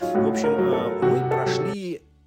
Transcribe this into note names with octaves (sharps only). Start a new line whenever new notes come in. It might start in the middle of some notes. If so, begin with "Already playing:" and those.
Already playing: F#3 C#4 D#4 F4
A2 F#4
A#4
F#3
A4
C3 F#4
A4
F#3